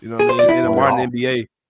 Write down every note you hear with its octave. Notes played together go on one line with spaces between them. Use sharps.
G#4
C5
D5
E4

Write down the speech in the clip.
You know what I mean? In a modern NBA.